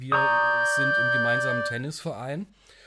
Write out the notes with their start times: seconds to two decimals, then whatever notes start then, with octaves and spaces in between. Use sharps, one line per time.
0.12 D5 A#5 C#6 D#6 G6